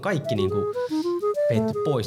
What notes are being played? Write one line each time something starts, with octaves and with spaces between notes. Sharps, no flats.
E5
F#4
G#4
B4
D#4
F4
G#4
D5
A3
G#4